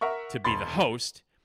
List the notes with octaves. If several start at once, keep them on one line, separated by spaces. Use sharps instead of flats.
A#4 E5 F#5 C#6
E1 B5 C6 A6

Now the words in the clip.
to be the host.